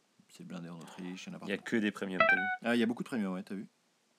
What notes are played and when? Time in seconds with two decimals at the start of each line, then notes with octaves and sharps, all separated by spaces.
2.20 E5
2.29 G5
2.37 F#5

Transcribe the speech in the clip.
c'est blindé en Autriche, il y en a Il y a que des premiums, t'as vu? Ah, il y a beaucoup de premiums, ouais, t'as vu